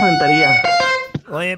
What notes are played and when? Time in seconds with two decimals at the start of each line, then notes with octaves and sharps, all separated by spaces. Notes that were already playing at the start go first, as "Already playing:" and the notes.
Already playing: F#5
0.65 F5
0.80 C5